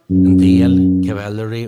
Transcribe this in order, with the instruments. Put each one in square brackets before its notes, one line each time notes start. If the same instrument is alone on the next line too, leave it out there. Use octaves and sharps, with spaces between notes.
[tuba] F#2